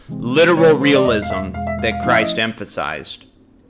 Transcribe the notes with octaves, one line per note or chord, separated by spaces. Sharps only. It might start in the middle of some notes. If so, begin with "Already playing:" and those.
C3 E3 G#3 C4
C3 E3 G#3 C4 C#5
C5
D5
E2 B2 G#3 D#5
F5
E5
E2 B2 G#3 F5
E5
F5
F5
F3 A3 C#4 E4 F5
E5
D#5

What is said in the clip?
literal realism that Christ emphasized?